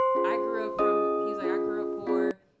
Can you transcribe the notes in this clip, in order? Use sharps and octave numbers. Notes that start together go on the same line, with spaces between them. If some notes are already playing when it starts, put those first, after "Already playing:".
Already playing: C5 C6
C#4 F4 G#4
C#4 F4 G#4 D#5 D#6
C#4 F4 G#4
C4 F4 G#4